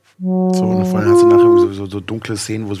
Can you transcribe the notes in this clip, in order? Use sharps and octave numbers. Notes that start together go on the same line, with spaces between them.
F#3
F4